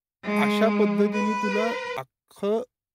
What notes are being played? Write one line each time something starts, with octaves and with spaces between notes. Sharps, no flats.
G#3
B4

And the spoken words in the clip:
अशा पद्धतीने तुला अख्खं